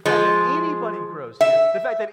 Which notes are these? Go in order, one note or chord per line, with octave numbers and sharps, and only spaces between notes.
F3 G#3
E5